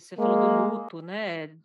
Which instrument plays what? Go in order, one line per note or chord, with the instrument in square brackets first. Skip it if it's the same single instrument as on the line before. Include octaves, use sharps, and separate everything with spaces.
[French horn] G#3 [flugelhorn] A#3